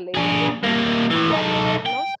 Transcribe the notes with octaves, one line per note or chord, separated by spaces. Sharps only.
D4 G#4
G3 A#3
A2 E3
D#4 A4
G5